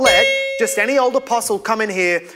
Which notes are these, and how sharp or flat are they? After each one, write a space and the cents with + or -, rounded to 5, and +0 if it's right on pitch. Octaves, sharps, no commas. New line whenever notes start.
C#5 -40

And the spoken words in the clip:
let just any old apostle come in here,